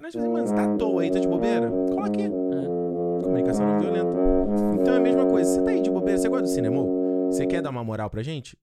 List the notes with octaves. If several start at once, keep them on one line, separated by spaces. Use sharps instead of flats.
A#2
G#2
F#2
F#2
A#2
F#2
G#2
F#2
F2
F2
F#2
G#2
F2
F#2
G#2
F#2
F#2